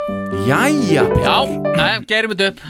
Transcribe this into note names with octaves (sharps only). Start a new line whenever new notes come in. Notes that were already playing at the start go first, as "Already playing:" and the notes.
Already playing: D5
G2
G3
D3
G2
G4
D2 A4
B4
G3 D5
E5
D3
D5